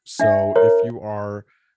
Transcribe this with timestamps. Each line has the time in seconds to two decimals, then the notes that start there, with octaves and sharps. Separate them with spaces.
0.20 D4 E5
0.56 A#4 C#5